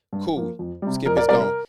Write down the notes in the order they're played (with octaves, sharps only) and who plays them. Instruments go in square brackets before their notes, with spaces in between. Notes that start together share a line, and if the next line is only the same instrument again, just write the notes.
[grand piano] G2
F3 A#3
F2
C3 G3
F2 A#4
A#4 D5
C3 G3 A#4 D5
A#4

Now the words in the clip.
Cool, Skip is gone.